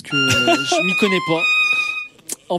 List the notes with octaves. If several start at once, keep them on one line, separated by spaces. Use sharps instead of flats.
F6
D#6
C6
D#6